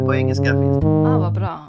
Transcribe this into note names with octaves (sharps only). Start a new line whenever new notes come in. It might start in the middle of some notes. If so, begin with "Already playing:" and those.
Already playing: G2 C3
C#3
G#2 D#3